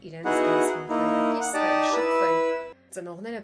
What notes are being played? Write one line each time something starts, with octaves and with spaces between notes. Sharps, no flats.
B3 D#4 E4 F#4 G#4 F#5
A#3 D#4 E4
F#5
D#4 G4 D5 D#5 A5
E4 B4 E6